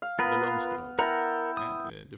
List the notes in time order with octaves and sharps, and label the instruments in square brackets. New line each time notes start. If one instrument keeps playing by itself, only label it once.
[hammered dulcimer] F5
[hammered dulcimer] B3 [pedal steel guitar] F4 A#4 B4
[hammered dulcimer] E4 G5 A5 [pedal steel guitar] A#4 F#5 A#5
[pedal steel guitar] D#6